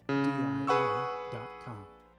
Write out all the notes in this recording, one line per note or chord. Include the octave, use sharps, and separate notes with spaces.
C#3
G#4 B4 F#5 C#6 E6